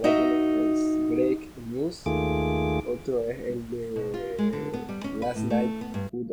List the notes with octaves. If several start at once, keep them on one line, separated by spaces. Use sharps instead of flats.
D#4 F#4 D#5 E5
D#2 D#3 A3 F4 G#4 D6
B2
F4
G#3
D3
B3
G3
C#4
B4
A2
A3
B3
G2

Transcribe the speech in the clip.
¿verdad? Uno es Greg News, otro es el de Last Night with